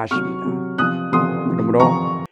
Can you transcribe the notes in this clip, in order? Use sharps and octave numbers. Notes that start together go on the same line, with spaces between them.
C3 F#3 C#6 F6
C3 F#3
C3 F3 D#6 F#6
C3 F3 C6 D#6
C3 F3
C3 F3 A#5 C#6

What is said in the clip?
하십니다. 그러므로